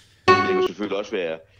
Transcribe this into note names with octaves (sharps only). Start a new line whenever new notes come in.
F#4